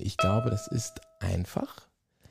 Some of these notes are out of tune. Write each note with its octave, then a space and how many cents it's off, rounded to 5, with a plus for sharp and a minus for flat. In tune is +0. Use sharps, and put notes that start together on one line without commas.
E5 -30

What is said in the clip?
Ich glaube, das ist einfach,